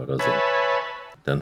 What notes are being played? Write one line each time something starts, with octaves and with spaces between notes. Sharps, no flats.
B4 C#5 E5 G#5 A5 B5